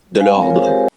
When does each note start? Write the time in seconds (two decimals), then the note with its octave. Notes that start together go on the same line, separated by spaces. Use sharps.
0.19 G#3 F5 G#5
0.35 C4
0.42 A#4 C#5
0.50 F4 G#4 C5
0.66 G#3 G4 A#4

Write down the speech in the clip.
De l'ordre,